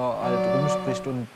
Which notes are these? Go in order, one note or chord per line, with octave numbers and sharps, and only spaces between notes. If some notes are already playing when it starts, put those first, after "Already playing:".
F#3 D5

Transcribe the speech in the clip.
halt rumspricht und